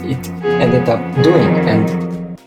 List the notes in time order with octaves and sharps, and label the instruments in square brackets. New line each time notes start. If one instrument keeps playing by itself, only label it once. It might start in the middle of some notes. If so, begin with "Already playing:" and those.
Already playing: [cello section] F#2 F3 B3
[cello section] F2 C#3 F3 B3 [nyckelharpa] G#4
[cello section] F2 D#3 F#3 [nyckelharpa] G#4